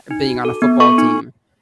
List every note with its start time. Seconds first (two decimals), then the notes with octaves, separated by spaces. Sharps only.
0.11 D#4
0.27 F#4
0.45 A4
0.62 B3
0.80 A4 C#6
0.98 D#4